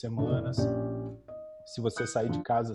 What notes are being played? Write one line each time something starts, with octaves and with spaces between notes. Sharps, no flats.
E1 G#2 D4 F#4 A4
F1 A2 D5
A#1 C#4 G4 D5
D#5
D#6 F#6 G6 C#7
F3 D4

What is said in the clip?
semanas. Se você sair de casa